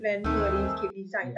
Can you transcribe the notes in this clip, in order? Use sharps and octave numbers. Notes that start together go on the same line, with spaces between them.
D2 D#3 A3 C4 D#4 G#4 E6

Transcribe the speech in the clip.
plan ke landscape design Yes.